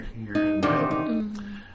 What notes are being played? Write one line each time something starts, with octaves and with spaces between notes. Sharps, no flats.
D#4
E2 C3 D#3 D4
D#4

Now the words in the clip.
you're in heaven. Mm-hmm.